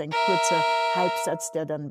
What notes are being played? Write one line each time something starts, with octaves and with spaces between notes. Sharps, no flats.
A#4 E5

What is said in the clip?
ein kurzer Halbsatz, der dann